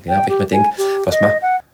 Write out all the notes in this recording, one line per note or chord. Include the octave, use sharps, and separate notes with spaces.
G5
G4
G#5
G4
D#5
F#5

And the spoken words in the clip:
Ja, wo ich mir denke, was man,